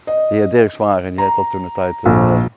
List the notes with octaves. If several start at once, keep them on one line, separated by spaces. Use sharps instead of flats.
D#5
A#5
A#1